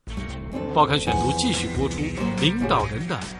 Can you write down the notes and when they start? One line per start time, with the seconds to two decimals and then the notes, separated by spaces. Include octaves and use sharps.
0.17 A3
0.53 D2 C4 D4 A4
1.06 E2 F3 E4 F#5 G#5
2.18 F#3 A#3 A4 C5
2.60 A2 C#3 F#4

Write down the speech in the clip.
报刊选读继续播出：领导人的